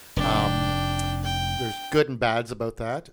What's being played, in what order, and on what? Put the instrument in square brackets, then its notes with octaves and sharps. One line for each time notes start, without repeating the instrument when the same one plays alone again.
[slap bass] F1 [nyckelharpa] D4 G5
[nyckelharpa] G5